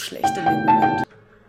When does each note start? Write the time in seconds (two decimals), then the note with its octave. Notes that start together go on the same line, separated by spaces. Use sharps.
0.24 G5
0.46 G5
0.68 A5
0.82 G5